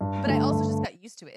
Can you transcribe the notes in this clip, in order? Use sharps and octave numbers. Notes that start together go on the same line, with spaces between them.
G2
D3 A3
G2